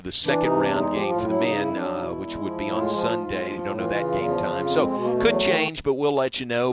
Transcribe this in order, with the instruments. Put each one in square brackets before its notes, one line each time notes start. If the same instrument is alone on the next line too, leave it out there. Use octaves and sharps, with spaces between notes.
[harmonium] E3 D4
C3 D#4
E2 D4
G#3 D#4
F3 G4
A2 F4
F#3 E4
D4
C#3 D#4
F2 E4
F#3 D4
B2 D#4
E4
E2
G#3
F3
A2
G#3 F4
F3 F4
G#2 F4
G#3
F3
A2
E3 F4
C#3
E2
F3
C#3
F2
G#3 C4
B2
A#3
E2 A3
F#3 A3
D#3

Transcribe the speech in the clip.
the second round game for the men uh, which would be on sunday. We don't know that game time. So could change but we'll let you know.